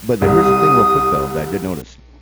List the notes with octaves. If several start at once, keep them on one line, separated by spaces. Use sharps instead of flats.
C2 D#6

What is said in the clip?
But the, here's the thing, real quick though, that I did notice.